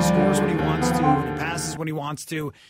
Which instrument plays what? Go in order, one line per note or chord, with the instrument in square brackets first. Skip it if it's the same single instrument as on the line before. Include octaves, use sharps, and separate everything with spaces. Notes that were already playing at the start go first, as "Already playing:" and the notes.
Already playing: [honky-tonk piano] D#2 F3 [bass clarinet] G3
[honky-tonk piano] D3
G#3
D#2
[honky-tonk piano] F3 [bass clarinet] B3
[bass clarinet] B3
[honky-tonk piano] D3 [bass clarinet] C4